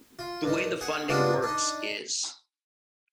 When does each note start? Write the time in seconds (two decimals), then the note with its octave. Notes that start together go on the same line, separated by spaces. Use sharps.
0.19 F4
0.44 G2 D#3
0.81 G#4 F#5
1.08 G2 C#3 G#3 B3 D4 F4
1.42 D4 D#4